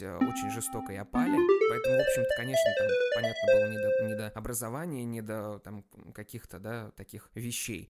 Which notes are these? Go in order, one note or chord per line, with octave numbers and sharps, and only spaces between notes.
C4
B3
D4
F4
G4
A4
C5
D5
C5
D5
E5
D5
C5
B4
B4
D5
E5
E5
C5